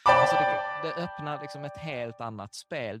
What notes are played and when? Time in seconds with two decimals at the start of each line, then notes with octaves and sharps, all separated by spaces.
0.06 D5 G5 A5 B5 D6